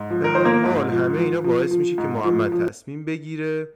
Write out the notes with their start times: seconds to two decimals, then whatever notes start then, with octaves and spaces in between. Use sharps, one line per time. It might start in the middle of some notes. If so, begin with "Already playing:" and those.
Already playing: G#2
0.10 F3
0.24 A#4
0.35 F3 C5
0.45 A#3 A#4
0.64 G#2
0.91 F3
1.17 F3
1.44 F3
1.71 F3
1.98 G#2
2.24 F3
2.52 F3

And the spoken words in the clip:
به هر حال همه اینا باعث میشه که محمد تصمیم بگیره.